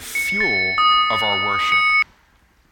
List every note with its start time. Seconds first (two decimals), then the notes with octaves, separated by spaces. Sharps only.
0.15 C#7
0.40 A6
0.78 D#6
1.72 C#7